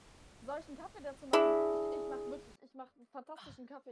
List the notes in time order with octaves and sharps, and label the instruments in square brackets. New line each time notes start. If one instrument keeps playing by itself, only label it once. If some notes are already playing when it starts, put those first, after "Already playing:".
[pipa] D4 E4 [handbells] G#4